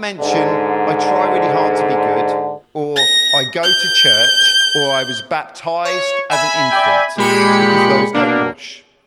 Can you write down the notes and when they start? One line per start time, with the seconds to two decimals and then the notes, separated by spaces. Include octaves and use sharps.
0.20 G#2 D3
2.96 A#6
3.63 G6
5.85 C#5
6.30 E5 G#5 B5
6.71 D5 G5
7.18 A#2 G#3 G4 B5 C#7
8.14 B2 A#3 D4